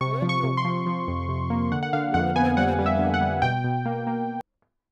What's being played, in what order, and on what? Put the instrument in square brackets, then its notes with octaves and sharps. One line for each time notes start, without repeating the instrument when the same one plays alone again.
[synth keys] C3 C#6
F3
C#6
C3
C6
F3
F3
F2
C3
A#3
D3 F#5
F#5
D3 F5
F2 F#5
B3 G#5
G3 F#5
G3
E5
D3
F#5
G3
B2 G5
B2
A#3
A#3